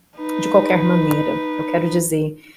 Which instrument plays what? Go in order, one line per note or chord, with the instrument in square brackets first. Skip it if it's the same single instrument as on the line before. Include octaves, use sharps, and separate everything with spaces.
[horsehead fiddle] D#4 B4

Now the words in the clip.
de qualquer maneira. Eu quero dizer